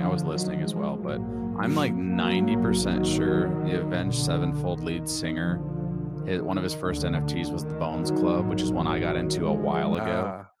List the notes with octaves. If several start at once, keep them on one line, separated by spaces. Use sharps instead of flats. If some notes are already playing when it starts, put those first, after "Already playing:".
Already playing: D3 F3
D#3 F#3
F3 G#3
A#1 G#2 F#3 A#3
F#3 A#3
A#1 G#2
D#3 F#3
D#3
B1 B2 D3
D#3
B1 B2 D3 F3
D#3
D2 D3
D#3
D#3 F#3
A#1 G#2
D#3 F#3
F3 G#3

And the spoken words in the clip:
I was listening as well, but I'm like 90% sure the Avenged Sevenfold lead singer, his, one of his first NFTs was the Bones Club, which is one I got into a while ago.